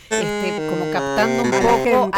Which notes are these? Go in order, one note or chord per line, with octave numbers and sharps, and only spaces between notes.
A3
G#3
D#3
C#3
C3
B2
C3
B2
C3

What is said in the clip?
este, como captando un A la poco gente.